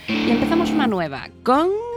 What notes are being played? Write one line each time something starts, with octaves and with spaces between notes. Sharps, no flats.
A2 D3